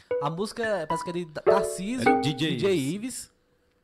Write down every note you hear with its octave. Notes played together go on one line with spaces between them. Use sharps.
B4
A6
B5
F#4 G#4 A4 D5 E5
C4 G#4 A#4 G5 F#6 C#7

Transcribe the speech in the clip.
A música parece que é de Tarcísio, É DJ Ives.